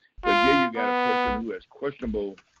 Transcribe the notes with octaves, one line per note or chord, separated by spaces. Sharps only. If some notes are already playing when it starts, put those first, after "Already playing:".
F4
B3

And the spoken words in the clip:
But here you got a person who has questionable,